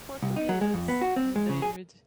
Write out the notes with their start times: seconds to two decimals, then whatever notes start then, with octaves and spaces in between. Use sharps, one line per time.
0.22 C2
0.36 D#4
0.49 F#3
0.61 G#3
0.74 F2
0.88 B3
1.01 F#4
1.16 C4
1.36 G#3
1.49 C#3
1.62 G#4